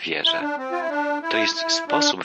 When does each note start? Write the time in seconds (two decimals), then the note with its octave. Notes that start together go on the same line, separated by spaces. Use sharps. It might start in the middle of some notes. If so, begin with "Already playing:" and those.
0.25 E4
0.41 D4
0.58 C4
0.72 F4
0.81 E4
0.89 D4
1.22 E4
1.55 E4
1.88 D4